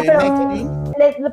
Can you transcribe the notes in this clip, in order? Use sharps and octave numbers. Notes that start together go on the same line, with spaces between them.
C#4
D2